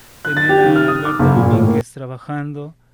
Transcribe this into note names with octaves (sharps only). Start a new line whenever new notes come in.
F#6
A6
G4
D#3
F6
D#6
D6
F#1
A#2
A2
A#3